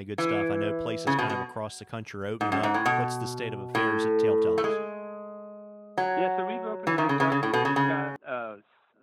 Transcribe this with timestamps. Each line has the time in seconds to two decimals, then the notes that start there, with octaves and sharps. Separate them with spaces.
0.18 E3
1.07 C#3
1.19 B2
1.30 B2
2.41 G#2
2.52 F#2
2.63 G#2
2.74 A2
2.86 B2
3.75 A2
4.58 A3
4.64 G#3
5.98 F#3
6.87 E3
6.98 D#3
7.09 C#3
7.20 C#3
7.32 C#3
7.43 A2
7.53 B2
7.65 C#3
7.76 C#3